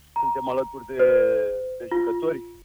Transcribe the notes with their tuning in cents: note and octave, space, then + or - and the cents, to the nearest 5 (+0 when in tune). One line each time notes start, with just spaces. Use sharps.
A#5 +10
C5 -35
F4 -5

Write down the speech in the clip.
suntem alături de, de jucători,